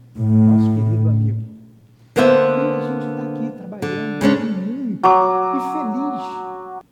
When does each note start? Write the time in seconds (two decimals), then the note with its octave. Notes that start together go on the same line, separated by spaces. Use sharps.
0.18 A2
2.16 D3 A#3 B3 C5 E5
3.82 D3
4.21 C#3 G#3 C#4 D4
5.03 F#3 D6